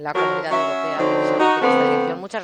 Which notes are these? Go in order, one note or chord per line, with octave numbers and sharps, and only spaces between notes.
F3 F#3 A#4
F#3 C#4 E5
D3 F3 F#3 C4 D4 D#4
D#4 F#4
D3 F3 A3 B3 C4